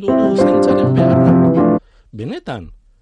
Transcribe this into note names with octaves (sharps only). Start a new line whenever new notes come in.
C4 E4
G3
D4 F4 C5
G3
D4 F4 C5
C3
F3 C4 E4
C3
F3 C4 E4
E3
A3 D4 F4